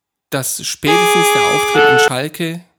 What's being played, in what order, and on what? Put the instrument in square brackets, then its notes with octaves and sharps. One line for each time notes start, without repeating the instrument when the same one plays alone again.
[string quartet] G#4 D6
[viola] A4 F#5